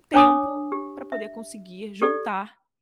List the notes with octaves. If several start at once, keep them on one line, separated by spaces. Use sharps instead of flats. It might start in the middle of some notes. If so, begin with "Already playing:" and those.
D4 C#5 G#5 D6 D#6
G4
E5
G4 A4 D5